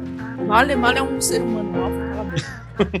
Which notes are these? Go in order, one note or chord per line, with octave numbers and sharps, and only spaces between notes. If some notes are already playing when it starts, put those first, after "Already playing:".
Already playing: C3 F3 C4
F3 C4
G#4
C3 A#4
F3 C4
C3 A#4